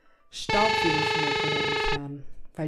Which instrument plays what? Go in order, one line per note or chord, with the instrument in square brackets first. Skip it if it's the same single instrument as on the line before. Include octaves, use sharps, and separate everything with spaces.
[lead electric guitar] G#4 A4